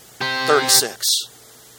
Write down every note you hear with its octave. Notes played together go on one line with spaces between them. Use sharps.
G4 C5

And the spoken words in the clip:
36.